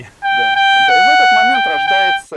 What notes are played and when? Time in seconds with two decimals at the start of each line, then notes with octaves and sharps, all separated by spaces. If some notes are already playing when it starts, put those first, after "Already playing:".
0.23 G5
0.56 G5
0.89 F#5
1.54 G5
1.87 G5